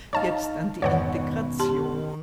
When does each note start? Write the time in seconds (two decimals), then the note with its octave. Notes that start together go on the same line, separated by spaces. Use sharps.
0.13 D#4 C#5 F5 A5
0.82 F2 G#2 B2 D#3 C#4 C#5 D5 F#5
1.59 G4 A5 C6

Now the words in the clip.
jetzt an die Integration.